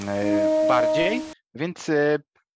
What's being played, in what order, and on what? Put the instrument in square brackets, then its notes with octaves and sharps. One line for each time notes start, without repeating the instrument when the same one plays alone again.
[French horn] D#4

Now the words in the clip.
bardziej, więc y,